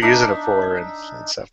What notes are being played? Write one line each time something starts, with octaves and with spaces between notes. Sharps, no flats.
D4 D#4 E5